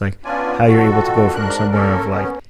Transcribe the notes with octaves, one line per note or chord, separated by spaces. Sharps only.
B3 C#4 D4 F4 D5 G#5
F2 F#4 A4
G#2 D4 A#4 F#6
A#3 C#4 A4 A#4
B3 C#4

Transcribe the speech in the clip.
like how you're able to go from somewhere of like